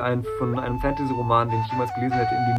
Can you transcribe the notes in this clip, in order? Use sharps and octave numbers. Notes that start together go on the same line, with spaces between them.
A4
A5
A5
A5
F#5
F#5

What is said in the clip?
ein von einem Fantasy-Roman, den ich jemals gelesen hätte, in dem